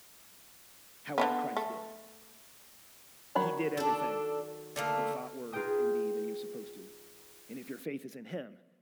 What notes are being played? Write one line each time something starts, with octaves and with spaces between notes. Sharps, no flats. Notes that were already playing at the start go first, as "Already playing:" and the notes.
D3 E3 B3
A3
D#3 F#3 B5
D4 A4
D3 A3 A#3
D#4 F4 G#4 B4 G5 D#6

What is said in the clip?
However, Christ did. He did everything in thought, word, and deed that he was supposed to. And if your faith is in him